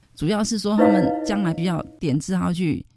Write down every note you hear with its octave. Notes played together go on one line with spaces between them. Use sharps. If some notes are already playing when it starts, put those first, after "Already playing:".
D#4 E4 B4 C#5 D#5 F5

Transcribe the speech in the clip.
主要是说他们将来比较点字，他要去。